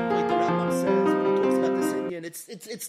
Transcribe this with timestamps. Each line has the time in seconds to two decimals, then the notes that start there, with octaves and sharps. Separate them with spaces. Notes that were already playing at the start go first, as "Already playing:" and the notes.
Already playing: F3 A#3
0.10 G#4
0.29 F4
0.48 F3
0.67 C4
0.87 G3
1.06 D#4
1.25 G3
1.43 C4
1.62 G3
1.81 D#4